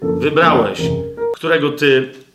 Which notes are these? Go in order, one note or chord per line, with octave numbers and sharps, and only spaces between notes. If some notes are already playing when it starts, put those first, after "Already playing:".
F#2 D3 F3 A#3 A4
F#2 D3 F3 A#3
F#1 E2 C3 A#4
A#4